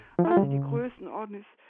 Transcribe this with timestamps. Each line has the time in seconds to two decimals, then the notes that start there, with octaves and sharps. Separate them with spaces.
0.19 F3
0.25 E4
0.31 F4
0.37 G3
0.43 C#3